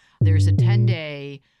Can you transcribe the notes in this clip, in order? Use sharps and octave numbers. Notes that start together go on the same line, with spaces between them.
G2
A#2